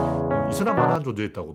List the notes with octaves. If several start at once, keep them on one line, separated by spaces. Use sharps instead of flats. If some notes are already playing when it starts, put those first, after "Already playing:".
Already playing: E2 C#3 G#3
C#4
C#4
B2 F#3 D4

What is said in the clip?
어, 마나한 존재였다고.